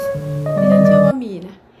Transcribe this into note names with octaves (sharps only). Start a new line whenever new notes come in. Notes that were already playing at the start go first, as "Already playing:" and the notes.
Already playing: C#5
D3
D3
D#5
G3 D5
D#5
D#3
D5